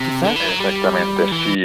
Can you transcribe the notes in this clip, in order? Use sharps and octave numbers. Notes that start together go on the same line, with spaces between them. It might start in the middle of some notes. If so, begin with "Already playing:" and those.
Already playing: C3
D3
E3
F#3
G3
E3